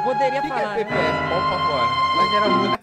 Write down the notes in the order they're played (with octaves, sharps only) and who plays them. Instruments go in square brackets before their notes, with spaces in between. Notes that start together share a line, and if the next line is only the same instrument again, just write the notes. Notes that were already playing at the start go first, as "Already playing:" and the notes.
Already playing: [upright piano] D2 D#3 G3 [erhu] G#5
[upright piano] F1 D#2 D3 G#3 [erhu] B5
[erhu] C6
[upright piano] B1 B2 G#3 C4 F4